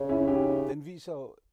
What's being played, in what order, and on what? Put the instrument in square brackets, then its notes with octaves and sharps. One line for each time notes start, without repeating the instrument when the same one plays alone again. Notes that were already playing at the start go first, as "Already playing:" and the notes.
Already playing: [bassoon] C#3
[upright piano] C#4 E4
D#4 G4